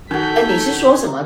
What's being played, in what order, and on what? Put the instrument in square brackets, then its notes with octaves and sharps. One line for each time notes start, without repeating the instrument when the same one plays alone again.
[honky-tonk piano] D#3 [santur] F#4 G#5 [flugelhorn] A4 [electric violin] G6 B6